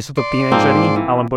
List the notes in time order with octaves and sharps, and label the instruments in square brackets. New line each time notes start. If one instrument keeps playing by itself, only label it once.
[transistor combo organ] D5 C6
[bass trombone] G#2 [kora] F3 A#3 C4
[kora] E3